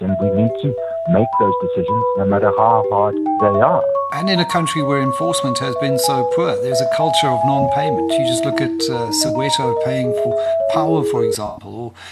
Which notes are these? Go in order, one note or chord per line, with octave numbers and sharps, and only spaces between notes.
E5
B4
E5
G4
B4
E5
E5
E5
G5
B5
B4
B4
B4
B5
B4
B4
G4
B4
G5
B4
G4
G4
D#4
G5
C#6
E5
C#5
C#5
C#6
C#6
E5
A#5
C#6
C#6
C#5
C#6
C#6
C#5
C#6
C#6
B4
E5
B4
G#5
B4
B4
B4
B4
E5
E5
G#5
G#5
E5
G#5
C#5
G#5
A#4
E4
E5
E4
E5
E4
E4
A#4
A#5
D#4
D#5
A#5
A#5
A#4
D#5
D#5
G#4
E5
E5
E5
C#5
E4
G#4
G#4
A#4